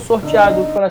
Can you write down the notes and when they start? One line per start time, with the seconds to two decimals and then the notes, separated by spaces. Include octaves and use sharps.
0.23 D3 D#4
0.45 D3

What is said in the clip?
sorteado para